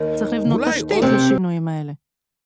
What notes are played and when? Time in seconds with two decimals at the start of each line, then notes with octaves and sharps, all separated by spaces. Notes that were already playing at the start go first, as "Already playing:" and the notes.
Already playing: D#2 D#3
1.02 C3 C4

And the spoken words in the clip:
צריך לבנות תשתית עוד- לשינויים האלה.